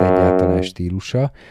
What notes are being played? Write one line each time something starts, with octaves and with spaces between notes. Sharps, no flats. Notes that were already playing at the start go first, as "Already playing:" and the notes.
Already playing: F#2